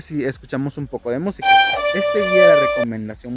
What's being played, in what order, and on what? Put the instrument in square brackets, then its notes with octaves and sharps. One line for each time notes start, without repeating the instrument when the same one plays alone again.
[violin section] G5
D5
D5